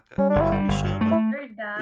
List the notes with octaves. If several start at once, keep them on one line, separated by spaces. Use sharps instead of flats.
G3 C#4
D4
G1
E4
G3
G1
G2
A3
E4